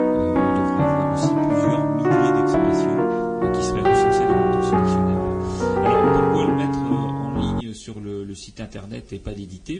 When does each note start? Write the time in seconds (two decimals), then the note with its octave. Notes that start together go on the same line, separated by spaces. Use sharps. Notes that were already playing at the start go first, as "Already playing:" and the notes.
Already playing: F#3 B3 D#4
0.36 F#3 C#4
0.79 D3 D4
1.23 D3 E4
1.37 D#4
1.50 D4
1.64 D3 D#4
2.05 F#4
2.10 D3 F4
2.54 F#3 E4
2.98 A#3 F4
3.42 B1 F#4
3.85 A#2 G4
4.29 B1 F#4
4.73 F#2 G#4
5.16 F#3
5.60 B3 A#4
5.76 G4
5.86 G#4
5.94 A4
6.04 C#3 A#4
6.48 C#3
6.91 C#3
7.35 F#1